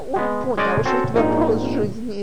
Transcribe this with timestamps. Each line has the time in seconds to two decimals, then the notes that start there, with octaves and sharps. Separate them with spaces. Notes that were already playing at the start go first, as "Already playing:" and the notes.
0.16 G#3 B3
0.57 G#3 C#4 C5 D5 D#5 G#5
0.85 C4 C#4 F#4 A4
1.14 A#1 G#2 D#4